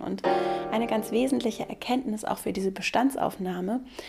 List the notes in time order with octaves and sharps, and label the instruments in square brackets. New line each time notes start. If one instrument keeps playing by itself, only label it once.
[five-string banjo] D#3 G3 C#4 F4 F#4